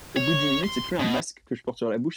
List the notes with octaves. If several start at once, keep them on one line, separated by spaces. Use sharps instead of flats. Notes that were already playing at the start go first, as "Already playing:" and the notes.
C#5
C6
B2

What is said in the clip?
Au bout de 10 minutes, c'est plus un masque que je porte sur la bouche,